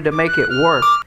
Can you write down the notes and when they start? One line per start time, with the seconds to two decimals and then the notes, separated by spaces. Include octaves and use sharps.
0.11 D6
0.27 F#6
0.49 F6
0.82 D6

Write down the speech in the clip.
to make it work.